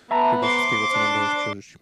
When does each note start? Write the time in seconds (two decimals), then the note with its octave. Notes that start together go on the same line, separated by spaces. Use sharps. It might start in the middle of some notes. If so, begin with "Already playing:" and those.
0.11 B3 E5 A5 A#5
0.43 C5 C6 D6
0.94 D4